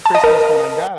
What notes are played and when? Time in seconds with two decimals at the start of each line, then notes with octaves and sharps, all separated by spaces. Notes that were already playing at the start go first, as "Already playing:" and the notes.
0.06 A5
0.15 D#5
0.24 A#4